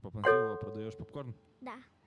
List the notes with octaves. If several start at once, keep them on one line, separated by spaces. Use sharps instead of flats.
A4 C#5 F#5 C6